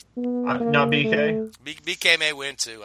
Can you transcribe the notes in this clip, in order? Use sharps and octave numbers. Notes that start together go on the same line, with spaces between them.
B3
A#3
A3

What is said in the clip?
uh, not BK. B- BK may win too.